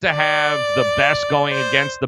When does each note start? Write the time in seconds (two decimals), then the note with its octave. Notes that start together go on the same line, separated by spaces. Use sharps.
0.10 D5
1.52 C5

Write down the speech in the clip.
to have the best going against the